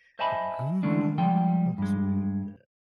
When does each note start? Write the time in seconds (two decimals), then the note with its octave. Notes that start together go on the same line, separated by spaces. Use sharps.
0.19 C5 D#5 E5 G#5 A5 B5
0.83 D3 E3 G#3 A3 C#4 D4
1.18 F3 G3 G#3 G5
1.78 G2 G#3